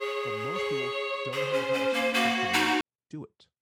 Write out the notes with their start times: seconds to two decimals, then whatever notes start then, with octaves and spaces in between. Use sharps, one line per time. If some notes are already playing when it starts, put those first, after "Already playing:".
Already playing: G#4 C#5
0.53 C#5
1.33 G#4 C5
1.53 C#4
1.73 C#4
1.94 A#3
2.14 A#3 F#4
2.54 D#4